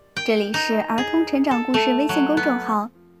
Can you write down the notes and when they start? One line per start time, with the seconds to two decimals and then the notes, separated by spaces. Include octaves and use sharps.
0.16 G5
0.54 D#4
0.98 G#4
1.51 A4
1.74 A3
2.09 F#3
2.37 B3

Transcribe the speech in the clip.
这里是儿童成长故事微信公众号，